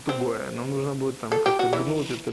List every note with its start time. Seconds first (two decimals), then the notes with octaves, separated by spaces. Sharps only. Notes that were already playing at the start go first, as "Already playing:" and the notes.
0.09 C4
1.32 A4
1.46 G4
1.59 F#4
1.73 E3 E4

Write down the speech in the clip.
тугое, но нужно будет там как-то гнуть это,